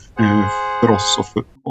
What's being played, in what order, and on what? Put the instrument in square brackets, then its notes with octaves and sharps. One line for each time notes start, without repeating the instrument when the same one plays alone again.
[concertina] G#4 C5 F#5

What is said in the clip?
eh, för oss och för,